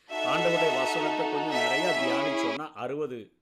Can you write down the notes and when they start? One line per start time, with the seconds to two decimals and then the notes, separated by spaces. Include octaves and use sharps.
0.11 D#4 F#4 A4 E5
1.49 E5
1.96 C#4 E4 G#4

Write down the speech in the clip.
ஆண்டவுடைய வசனத்தை கொஞ்சம் நிறையா தியானித்தோன்னா அறுபது